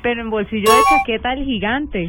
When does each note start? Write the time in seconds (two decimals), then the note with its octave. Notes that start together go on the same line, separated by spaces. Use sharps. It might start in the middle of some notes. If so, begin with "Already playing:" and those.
0.66 A4 C#5 C#6
0.85 G5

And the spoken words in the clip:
Pero en bolsillo de chaqueta el gigante.